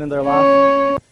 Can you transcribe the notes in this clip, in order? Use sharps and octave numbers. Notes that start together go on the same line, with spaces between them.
C#4 C#5